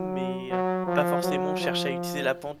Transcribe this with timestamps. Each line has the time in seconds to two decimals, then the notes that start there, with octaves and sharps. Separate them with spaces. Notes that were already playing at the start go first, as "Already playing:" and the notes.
Already playing: F#3
0.50 F#3
0.87 F3
1.23 F#3
1.60 F3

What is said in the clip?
mais pas forcément chercher à utiliser la pente